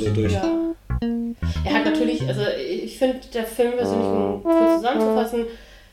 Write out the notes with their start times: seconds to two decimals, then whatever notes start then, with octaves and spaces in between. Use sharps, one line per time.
0.06 G#2
0.25 F#2
0.43 E4
0.90 B1
1.02 A#3
1.43 E2
1.56 D#2
1.70 D4
1.85 D#4
2.20 C3
3.80 G2
4.46 E4
4.95 A3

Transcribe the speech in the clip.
so durch. Ja. Er hat natürlich, also ich finde der Film persönlich, um kurz zusammenzufassen,